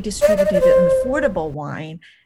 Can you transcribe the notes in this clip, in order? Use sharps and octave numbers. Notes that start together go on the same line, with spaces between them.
D5
D#5
D5
D#5
D5
C5